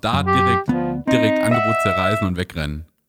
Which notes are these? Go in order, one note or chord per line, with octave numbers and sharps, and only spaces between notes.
F#2
G4
D2 F3 B3
C4 D#4
D#5 E5 F#5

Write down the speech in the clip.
Da direkt, direkt Angebot zerreißen und wegrennen.